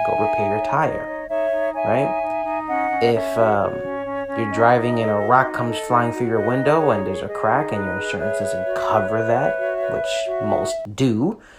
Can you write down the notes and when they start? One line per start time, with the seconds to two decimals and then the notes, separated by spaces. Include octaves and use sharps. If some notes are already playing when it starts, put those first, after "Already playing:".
Already playing: E5 G#5
0.14 D#4
0.37 D#4
0.60 C#5
0.83 D#4 D#5
1.07 C#5
1.29 D#4 C#5 E5
1.52 D#4
1.75 C#5 E5 G#5
1.98 D#4
2.22 D#4
2.44 D#4
2.67 C#4 D#5 F#5
2.90 C#4
3.13 C#4 C#5 E5
3.37 F#4
3.59 F#4 C#5
3.82 C#4
4.05 C#4
4.28 C#4
4.51 D#4 D#5
4.74 D#4
4.96 A4
5.20 F#4
5.42 D#4
5.66 A4
5.89 D#4
6.12 F#4
6.35 B4 D#5
6.58 D#4
6.80 G#4 C#5
7.04 G#4
7.26 G#4 D#5
7.50 D#4
7.73 B4
7.96 G#4
8.18 B4 C#5 E5
8.42 B4
8.65 F#4
8.88 B4
9.11 B4
9.34 B4
9.57 F#4
9.80 B4
10.03 C#5
10.25 F#4
10.49 D#4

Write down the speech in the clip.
Go repair your tire. Right? If um, you're driving and a rock comes flying through your window and there's a crack and your insurance doesn't cover that, which most do,